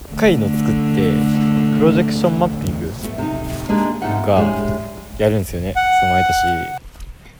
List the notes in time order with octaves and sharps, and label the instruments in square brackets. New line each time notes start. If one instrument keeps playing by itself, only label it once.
[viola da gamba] D3 A3
[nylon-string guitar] A3 B3
C3 D#4
G#3 A#3 D4 G4 G#4
G#2 C3 A3 D#4 F4 F#5
A#3
A2 G#3 D4 G4 G#4
[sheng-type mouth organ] F#5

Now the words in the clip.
かいの作ってプロジェクションマッピングがやるんですよね。その毎年